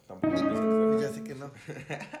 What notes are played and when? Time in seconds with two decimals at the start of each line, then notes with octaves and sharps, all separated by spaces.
0.24 D#4
0.33 C#4
0.42 D#4
0.51 A3